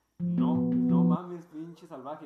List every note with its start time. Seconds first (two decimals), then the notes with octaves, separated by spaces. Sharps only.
0.20 F3
0.38 B3
0.55 A#2
0.72 B3
0.89 F3